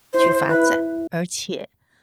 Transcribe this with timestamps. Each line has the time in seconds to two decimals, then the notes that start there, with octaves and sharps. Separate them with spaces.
0.13 E4 C5
0.31 C5
0.48 E4 B4